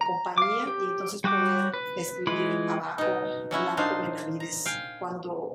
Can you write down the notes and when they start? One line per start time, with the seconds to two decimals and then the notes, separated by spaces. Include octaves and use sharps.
0.01 A#5
0.38 F5 D6
0.67 G4
1.24 G3 F#4 G4 D6
1.74 B4
2.27 E3 G#3 F4 B5
2.98 B2 D#4
3.51 F#3 C#4 E4 F#4
3.77 A#2 D4 D#4 C5 F5
4.40 A#5
4.66 F5 G5 G#5